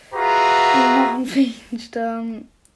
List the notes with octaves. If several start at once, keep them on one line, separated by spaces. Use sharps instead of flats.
F4 F#4 G#4 B4 E5 A#5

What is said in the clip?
noch ein Fichtenstamm